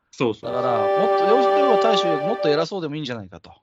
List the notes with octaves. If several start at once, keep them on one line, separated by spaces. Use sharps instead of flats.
G4 D5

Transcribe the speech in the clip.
そうそう。だから、もっと、要は大将よりもっと偉そうでもいいんじゃないかと。